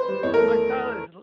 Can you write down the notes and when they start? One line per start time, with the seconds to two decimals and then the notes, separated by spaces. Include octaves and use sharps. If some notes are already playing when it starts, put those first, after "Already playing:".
Already playing: B4 C5
0.08 G3
0.23 E2 C#5
0.34 A#4
0.39 A3